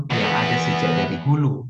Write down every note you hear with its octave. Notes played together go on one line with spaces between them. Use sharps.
E2 B3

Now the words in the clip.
yang ada sejak dari hulu,